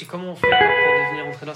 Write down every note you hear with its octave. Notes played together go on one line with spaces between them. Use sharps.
B4
F#5
G#4
B4